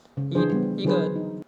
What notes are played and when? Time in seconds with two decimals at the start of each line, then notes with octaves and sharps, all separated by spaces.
0.17 C#3
0.35 E3 F3 D4 G#4 C5
0.52 G3 B3
0.85 D3 E3 F#3 G#4 B4 C5
1.15 D#4